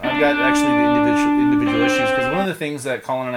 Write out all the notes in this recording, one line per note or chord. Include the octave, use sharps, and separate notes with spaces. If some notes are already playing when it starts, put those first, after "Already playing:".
D4
C4